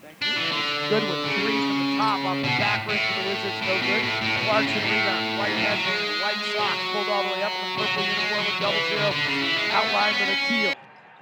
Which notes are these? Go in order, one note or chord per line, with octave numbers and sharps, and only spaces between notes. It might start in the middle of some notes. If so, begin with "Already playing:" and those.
D4
E3
D3
C#3
B2
A2
A2
A2
B2
A2
A2
B2
C#3
A2
G#2
A2
G#2
A2
F#3
G#3
F#3
F#3
F#3
G#3
F#3
F#3
E3
D3
D3
C#3
E3
G#3
A3
B3
C#4
B3
C#4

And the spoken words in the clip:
Thank you. Goodwin, three from the top off the back rim for the Wizards, no good. Clarkson rebounds, white headband, white socks, pulled all the way up in the purple uniform with double zero, outlined by the teal.